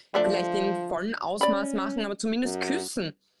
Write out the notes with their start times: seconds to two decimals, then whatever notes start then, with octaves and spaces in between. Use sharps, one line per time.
0.14 D3 F3 A3 D4
1.41 C#4 D5 B5
2.43 F#2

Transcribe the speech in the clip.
vielleicht in vollen Ausmaß machen, aber zumindest küssen